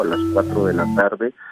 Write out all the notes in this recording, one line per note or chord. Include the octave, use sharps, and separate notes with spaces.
F#2 E4
C#3 F#3
A3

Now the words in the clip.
A las 4 de la tarde